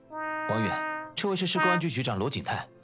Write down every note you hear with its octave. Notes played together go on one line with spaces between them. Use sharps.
D#4
D#4